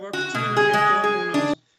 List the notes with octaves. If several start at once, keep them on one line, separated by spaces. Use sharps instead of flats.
F#4
B2
G#4
G#3
G#4
D4